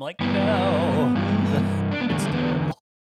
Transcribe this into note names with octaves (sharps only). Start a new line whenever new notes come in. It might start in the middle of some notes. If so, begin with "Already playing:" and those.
G2 E3 B3
G2 E3
D4
B3
E2 D3 A3
G3
A3
B3